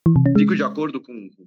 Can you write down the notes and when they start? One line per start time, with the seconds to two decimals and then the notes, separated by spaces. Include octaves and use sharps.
0.06 E3
0.16 C3
0.26 C#4
0.35 G#3